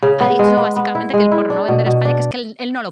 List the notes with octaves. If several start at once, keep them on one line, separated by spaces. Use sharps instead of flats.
C#3
B3
G#3
B3
B3
E4
G#3
E4
D4
B2
B2
D4